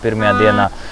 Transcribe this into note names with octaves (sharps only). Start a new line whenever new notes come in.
B3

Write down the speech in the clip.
pirmajā dienā.